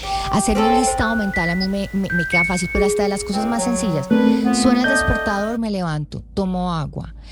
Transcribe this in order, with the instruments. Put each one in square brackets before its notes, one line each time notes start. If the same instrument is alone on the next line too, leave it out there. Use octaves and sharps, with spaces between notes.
[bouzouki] G4
C4 C#4 A4
[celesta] C5
F#6
B6
G6
C#7
G#4
[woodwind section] C#2 C4
F#3
[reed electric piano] A3 C4 [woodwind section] D4 A#4 B4
[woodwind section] F3 B3
[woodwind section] A3 D4 D#5 [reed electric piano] G6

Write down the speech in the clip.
hacerme un listado mental a mí me, me- me queda fácil, pero hasta de las cosas más sencillas. Suena el despertador, me levanto, tomo agua,